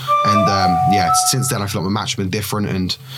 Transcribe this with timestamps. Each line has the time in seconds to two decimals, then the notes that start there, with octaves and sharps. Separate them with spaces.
0.08 D5 D6
0.34 E5
0.47 G5
0.58 F#5
1.08 E6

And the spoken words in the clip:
and um, yeah, since then I feel like my match has been different, and